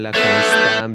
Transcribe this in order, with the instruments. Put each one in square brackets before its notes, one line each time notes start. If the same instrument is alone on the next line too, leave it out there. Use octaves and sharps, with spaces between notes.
[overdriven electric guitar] A3 [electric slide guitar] B3 B4 C#5 [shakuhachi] A4
[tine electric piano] G6